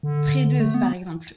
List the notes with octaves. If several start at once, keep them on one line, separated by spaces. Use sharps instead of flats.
D3
A3
B3